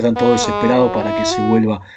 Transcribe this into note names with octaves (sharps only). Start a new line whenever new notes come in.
B3
G#3
F#3
E4
F#4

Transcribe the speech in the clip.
están todos desesperados para que se vuelva